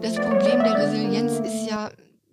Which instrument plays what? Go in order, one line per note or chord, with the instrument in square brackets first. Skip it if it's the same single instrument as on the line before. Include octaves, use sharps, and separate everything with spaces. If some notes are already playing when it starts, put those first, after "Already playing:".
Already playing: [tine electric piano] F3 A3
[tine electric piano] B3 [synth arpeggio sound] D5
[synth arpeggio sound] C#5
[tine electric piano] B3 [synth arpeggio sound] D5
[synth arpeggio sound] E5
[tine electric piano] D3 [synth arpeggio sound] D5
[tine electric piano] A#3
A3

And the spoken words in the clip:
das Problem der Resilienz ist ja,